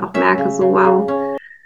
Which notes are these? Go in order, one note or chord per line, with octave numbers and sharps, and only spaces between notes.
C#4 E5
C#3
C#3
C#3
C#4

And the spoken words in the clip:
auch merke, so wow,